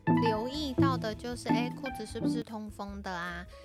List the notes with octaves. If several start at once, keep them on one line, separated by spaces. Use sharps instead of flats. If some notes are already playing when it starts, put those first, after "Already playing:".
A2 E3 B3 E4 A5
B5
A5
A2 E3 B3 E4
E3 G3 B3 D4 A5
G5
E3 G3 B3 D4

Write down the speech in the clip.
留意到的就是，哎，裤子是不是通风的啊？